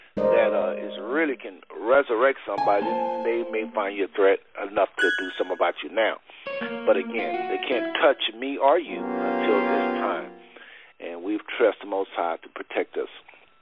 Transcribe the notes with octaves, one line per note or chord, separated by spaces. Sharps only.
G#3 A#4 C5 D5 D#5
G#5
A#3 C5 A5
F#6 G#6
C#5
A#3
F4
F#4
E4
F#3 A#3 B3 C#4 F4 G4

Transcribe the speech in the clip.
that uh, is really can resurrect somebody, then they may find you a threat enough to do something about you now. But again, they can't touch me or you until it's time. And we've trusted the Most High to protect us.